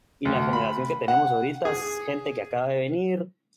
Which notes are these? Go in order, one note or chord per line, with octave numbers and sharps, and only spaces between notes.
D2
B5
F#5
G#4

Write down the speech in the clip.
y la generación que tenemos ahorita es gente que acaba de venir.